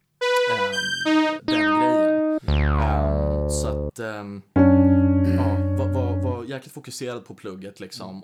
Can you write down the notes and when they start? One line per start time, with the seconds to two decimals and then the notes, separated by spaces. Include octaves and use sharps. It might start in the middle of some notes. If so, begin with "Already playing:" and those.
0.21 B4
0.72 G6
1.05 D#4
1.48 D#4
2.48 D2
4.56 F#2 C#4 D4